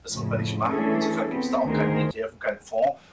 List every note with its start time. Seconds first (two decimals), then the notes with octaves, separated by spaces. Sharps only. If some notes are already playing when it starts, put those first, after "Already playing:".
0.13 F2 A2 C#3
0.68 E3 A3 C#4 D4 G#4 A4
1.29 B3 C4
1.66 D2 D#3 G#4 A#4 C5